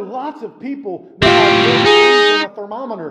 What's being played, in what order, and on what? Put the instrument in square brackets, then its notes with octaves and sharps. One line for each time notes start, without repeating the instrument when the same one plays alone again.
[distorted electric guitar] A2 C4 [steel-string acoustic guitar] F4 G4
[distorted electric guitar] D#4 [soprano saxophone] G#4